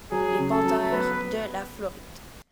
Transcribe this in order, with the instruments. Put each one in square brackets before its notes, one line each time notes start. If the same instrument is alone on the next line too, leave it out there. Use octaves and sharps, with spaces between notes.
[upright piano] F#3 [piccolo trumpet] G#4
[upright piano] C#3
[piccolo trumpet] A4
[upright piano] F#3
[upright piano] B3 [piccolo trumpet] B4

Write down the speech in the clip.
les Panthers de la Floride.